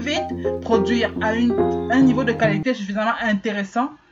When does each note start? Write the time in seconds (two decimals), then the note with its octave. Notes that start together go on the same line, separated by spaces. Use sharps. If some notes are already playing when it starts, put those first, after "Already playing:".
Already playing: F2
0.16 D#5 G5
0.30 F2
0.44 G#4 C5
0.72 F2 G4 A#4
1.16 F2
1.50 G4
1.58 F2 F4 G#4
2.01 D#3
2.44 D#3